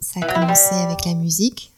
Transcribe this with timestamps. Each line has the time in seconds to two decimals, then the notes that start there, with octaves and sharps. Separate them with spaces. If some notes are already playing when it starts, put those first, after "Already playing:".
0.22 E3
0.28 F#3
0.35 E4
0.42 C4
0.48 G3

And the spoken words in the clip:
Ça a commencé avec la musique.